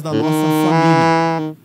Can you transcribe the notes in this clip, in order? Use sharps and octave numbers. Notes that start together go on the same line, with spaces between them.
A2
D#3
E3
D#3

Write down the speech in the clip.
da nossa família.